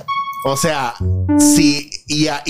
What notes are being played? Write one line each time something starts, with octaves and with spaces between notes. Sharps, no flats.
C#6
F#2
D4